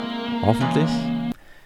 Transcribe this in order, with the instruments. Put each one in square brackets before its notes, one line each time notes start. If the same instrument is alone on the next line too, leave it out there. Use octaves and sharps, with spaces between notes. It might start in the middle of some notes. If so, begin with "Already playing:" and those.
Already playing: [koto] G#3 C4 E4 [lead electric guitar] A#3
[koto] C#3 E3 G#3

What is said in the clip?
hoffentlich,